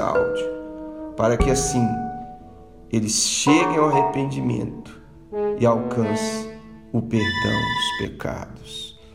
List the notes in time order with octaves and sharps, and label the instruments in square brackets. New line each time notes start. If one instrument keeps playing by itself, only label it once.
[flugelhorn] D#4 [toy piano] B4
[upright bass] D#3 C#4 [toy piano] G#4 [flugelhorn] F#5
[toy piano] E4 F#4 A#4 C5 F#5 B5
D4 E4 G#4 C#5 C#6 D6
G#4 G5
A4 E5 F#5 A#5
[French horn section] G#3
B2
A3
[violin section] B5 A6